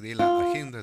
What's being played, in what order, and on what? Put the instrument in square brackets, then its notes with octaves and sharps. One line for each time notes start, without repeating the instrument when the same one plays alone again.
[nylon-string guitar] F4